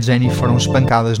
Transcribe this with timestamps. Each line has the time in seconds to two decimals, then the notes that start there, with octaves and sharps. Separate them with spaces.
0.24 G2 D3 F3 A5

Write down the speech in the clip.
Jenny foram espancadas